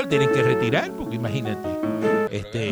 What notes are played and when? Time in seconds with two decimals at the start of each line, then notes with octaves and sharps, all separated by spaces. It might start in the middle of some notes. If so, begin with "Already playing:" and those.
Already playing: C#4
0.10 A3 A4
0.31 A2
0.50 F#3
0.68 C#4
0.88 A3
1.06 A2
1.26 G#3
1.45 F#4
1.64 D#4
1.83 A2
2.02 G#3 A4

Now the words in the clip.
lo tienen que retirar porque imagínate. Este,